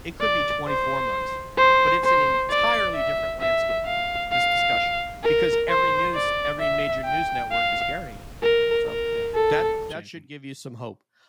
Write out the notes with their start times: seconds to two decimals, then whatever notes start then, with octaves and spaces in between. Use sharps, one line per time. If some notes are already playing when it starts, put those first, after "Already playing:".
0.20 D5
0.67 C5
1.58 C5
2.04 C5
2.50 D5
2.94 E5
3.41 E5
3.86 F5
4.32 F5
5.23 A#4
5.69 C5
6.15 D5
6.60 E5
7.05 G5
7.52 F5
8.42 A#4
8.88 A#4
9.35 A4